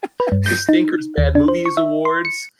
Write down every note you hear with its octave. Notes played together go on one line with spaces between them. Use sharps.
B4
G2
G6
D#4
D#2
D4
C5
C#6
E5
C6
C#7